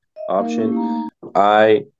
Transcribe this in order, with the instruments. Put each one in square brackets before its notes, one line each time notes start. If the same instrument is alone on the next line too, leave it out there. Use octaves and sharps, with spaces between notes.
[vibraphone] D#5 E5
[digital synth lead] A#3 [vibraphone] D#4 A#4
[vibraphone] C#4 E4 G4
A3 D#4 A#5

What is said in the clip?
option. I